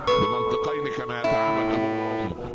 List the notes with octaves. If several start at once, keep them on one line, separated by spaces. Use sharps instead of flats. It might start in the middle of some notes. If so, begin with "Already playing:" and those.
A4 B4 C#6
A2 E4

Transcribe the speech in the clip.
بمنطقين كما يتعامل أبوه وأمه.